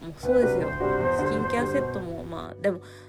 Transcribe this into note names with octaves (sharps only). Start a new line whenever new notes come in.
D2 B4
C3 G3 D4 F#4
D2 C5
C3 G3 D4 F#4
E2
D3 G3
E2
D3 G3
B2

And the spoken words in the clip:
もうそうですよ。スキンケアセットも、まあ、でも、